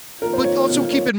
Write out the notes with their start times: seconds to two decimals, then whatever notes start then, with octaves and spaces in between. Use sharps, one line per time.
0.21 F2 D#3 A#3 F4 A#4
0.33 C5
0.44 C#5
0.93 C#5